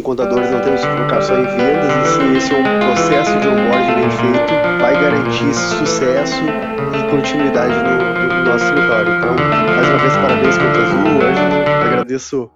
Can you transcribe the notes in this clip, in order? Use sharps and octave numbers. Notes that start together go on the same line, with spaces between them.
G3
B3
G3
B3
D3
D3
G3
G3
G3
B3
G3
D3
E3
C4
C4
C4
G#3
F4
E3
F4
G#3
G#3
C4
F4
A3
A#2
A#2
D4
D4
F3
D4
F3
A#2
A#2
A#2
F3
A3
E3
E3
C4
C4
A3
A3
C#3
A3
C4
C4
A3
E2
A#3
F3
F3
F3
F3
A#3
F3
F3
F3
F3
E2
D3
A3
F3
D3
D3
G2
A3
F3
D3
F3
G2
A3
F#3
D4
D4
D3
F#3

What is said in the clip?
contadores não temos que focar só em vendas e sim esse é um processo de onboarding bem feito vai garantir esse sucesso e continuidade no, no nosso escritório. Então, mais uma vez, parabéns, Conta Azul, Ângelo, agradeço